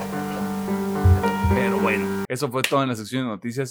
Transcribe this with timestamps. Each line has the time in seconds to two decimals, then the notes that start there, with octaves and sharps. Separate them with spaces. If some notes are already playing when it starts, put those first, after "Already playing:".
Already playing: G2 D3 A#4
0.12 D3
0.40 G2
0.68 G3
0.95 D3
1.23 G2 A#4
1.50 G3
1.78 G2